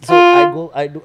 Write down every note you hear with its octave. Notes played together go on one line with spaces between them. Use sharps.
F4